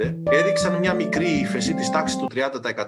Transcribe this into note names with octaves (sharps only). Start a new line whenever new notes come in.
E3
D5
F#3
A3
F5
G3
C4
C4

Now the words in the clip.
έδειξαν μια μικρή ύφεση της τάξης του 30%.